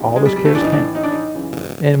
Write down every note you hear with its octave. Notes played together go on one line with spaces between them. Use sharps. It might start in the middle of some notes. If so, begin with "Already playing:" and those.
Already playing: E2 C3 D#3
G#3
G3
G3
A3
A2 E3 D4
D#4
D4
D#4
D4
D#4
F#2 C#3 E3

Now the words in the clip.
all those cares came. And